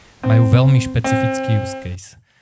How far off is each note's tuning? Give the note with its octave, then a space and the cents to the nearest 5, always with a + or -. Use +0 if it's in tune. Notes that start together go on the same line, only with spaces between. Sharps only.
C4 -15
C4 +20